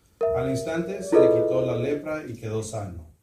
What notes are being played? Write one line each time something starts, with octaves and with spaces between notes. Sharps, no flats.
A#4 E5
E4 F4 G#4 A4 B4 D#5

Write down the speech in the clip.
Al instante se le quitó la lepra y quedó sano.